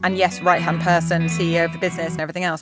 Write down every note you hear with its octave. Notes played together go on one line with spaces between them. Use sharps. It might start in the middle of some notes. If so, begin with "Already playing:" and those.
Already playing: F#2 F#3
D4
B3
B3
E2 E3 A3
B3
A3
B3
E4
E2 B2 F#3 F#4